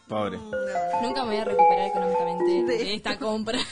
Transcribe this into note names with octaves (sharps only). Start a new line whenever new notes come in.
D6
C5
F5
A5
G4
G#4
B4
G#5
G5
B4
A5
F4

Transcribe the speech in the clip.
Pobre. no, no. Nunca me voy a recuperar económicamente de, De- esta compra.